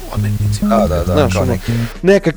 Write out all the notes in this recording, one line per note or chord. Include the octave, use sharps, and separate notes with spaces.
G#2
G#2
G#3
D#2
F#2
A#2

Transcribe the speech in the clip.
odmetnici Da, podcast, da, da, znaš, ono, neke, neka da.